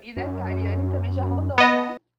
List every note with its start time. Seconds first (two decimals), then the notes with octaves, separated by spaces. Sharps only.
0.17 F#2
1.58 B3 D#5